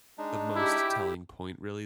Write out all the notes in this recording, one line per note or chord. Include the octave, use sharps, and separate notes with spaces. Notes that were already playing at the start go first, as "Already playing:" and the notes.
G#3 D4 D#4
E4 G4